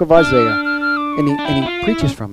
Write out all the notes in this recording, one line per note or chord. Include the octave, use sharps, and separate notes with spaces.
D4 F6
E6
F6
F6
F6
D6
C#6
A5
D4
E4 G5
E4
F4 F5
F5
E4 E5
C#4